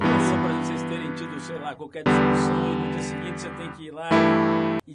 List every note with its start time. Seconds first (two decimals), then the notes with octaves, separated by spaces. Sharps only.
0.01 G2 E3 B3
2.06 E2 D3 G3 B3
4.11 G2 E3 A3 E4 G4